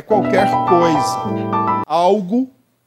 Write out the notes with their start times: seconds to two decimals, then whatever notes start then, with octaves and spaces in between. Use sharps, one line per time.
0.10 B2 B3 D4 E5
0.25 E5
0.38 G5
0.52 G5 B5
0.67 A5 D6
0.81 G5 B5
0.95 G5 B5
1.25 A2 G3 E4
1.53 A5 D6
1.67 B5 E6